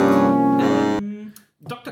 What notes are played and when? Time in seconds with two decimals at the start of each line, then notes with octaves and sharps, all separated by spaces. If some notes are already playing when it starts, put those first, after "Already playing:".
Already playing: C2 G2 C3 F3 A#3 C#4
0.54 G#2